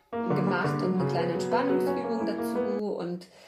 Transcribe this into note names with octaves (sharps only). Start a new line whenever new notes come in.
A#3
D3
G3
D3
F#3
C#3
B3
F#3
B3
F#3
C#4
A#3
E4
A#3
B3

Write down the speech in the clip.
gemacht und eine kleine Entspannungsübung dazu und